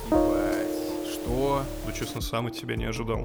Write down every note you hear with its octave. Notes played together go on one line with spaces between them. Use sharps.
D#4 F4 C#5